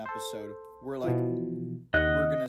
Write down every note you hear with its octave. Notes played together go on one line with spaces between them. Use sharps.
A4 C5
B2 E3 F3
D#2 D#5 F#5 F#6